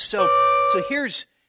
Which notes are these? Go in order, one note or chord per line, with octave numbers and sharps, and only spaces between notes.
B4 C#5 D6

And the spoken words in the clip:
So, so here's,